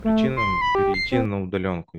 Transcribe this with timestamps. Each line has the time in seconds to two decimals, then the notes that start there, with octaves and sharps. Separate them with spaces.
0.04 A3
0.37 C6
0.61 B5
0.75 G4
0.94 C7
1.12 C4